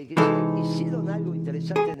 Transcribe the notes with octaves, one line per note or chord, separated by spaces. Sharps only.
C3 E3 G#3 D#4 A4
G#4